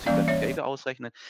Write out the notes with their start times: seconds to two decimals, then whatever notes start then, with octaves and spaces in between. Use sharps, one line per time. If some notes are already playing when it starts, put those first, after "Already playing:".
0.06 E3 G3 A#3 C#4 D5 F5
0.28 C#5 E5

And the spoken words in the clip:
sich dann eine Käge ausrechnen.